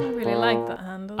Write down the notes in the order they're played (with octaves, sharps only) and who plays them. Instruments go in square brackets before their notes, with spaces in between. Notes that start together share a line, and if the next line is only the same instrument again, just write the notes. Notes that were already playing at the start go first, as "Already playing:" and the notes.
Already playing: [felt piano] A#4
[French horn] A#2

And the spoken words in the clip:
I really like that handle.